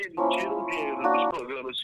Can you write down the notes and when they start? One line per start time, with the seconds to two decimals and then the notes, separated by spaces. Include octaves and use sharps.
0.17 F3 A#3 C#4 E4
1.04 A#3 D4 F#4